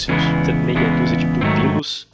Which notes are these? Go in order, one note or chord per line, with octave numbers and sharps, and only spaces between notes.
E2 C#3 E3 G#3 B3 C#4
E2 C#3 E3 G#3 B3
G#2 D#3 F#3 A3 C4